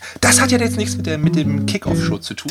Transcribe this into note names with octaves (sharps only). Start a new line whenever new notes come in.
G2 B3
E3 F3
G#2 G#3 C#4
G#1 F#2 A2 E3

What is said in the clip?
das hat ja jetzt nichts mit, der, mit dem Kickoff-Show zu tun.